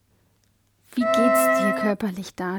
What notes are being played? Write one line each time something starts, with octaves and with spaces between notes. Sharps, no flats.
C4 E5